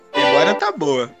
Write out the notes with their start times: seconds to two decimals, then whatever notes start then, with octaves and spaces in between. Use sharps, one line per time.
0.15 D4 G4 B4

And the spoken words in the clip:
Memória tá boa.